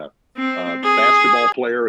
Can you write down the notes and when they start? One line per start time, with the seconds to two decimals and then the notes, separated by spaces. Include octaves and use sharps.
0.37 C4
0.83 G#4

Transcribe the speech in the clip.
a uh, basketball player